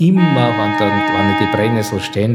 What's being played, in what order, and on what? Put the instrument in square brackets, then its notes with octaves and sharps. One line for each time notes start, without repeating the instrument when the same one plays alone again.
[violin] D#4 G#5